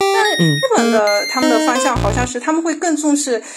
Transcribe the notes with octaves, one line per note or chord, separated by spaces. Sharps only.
G4
A#6
A#3
C7
D#4
C5
A#1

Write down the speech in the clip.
但日本的他们的方向好像是他们会更重视